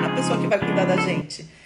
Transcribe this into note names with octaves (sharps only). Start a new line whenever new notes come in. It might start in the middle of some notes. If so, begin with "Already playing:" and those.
Already playing: C#3 F3 G#3 C4 D#4
G#4
C#3 F3 G#3 B3 D4
A4